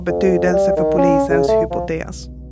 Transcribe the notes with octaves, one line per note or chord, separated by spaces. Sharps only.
F2
G3
D#3
C#4
C#3
A3
F3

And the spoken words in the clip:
betydelse för polisens hypotes.